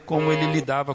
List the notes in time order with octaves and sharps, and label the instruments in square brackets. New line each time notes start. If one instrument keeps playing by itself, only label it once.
[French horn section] C#3 [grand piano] A#4
[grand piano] G4